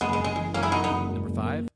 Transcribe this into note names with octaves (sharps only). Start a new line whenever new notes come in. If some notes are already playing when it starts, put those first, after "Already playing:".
F#1 G#3 B3
G#3
F#1
G#3
E3 G#3
F#2 A#3 C#4
E4 G#4
F#2 D#4 F#4
B3 D#4
F#1
F#2
F#1
A#3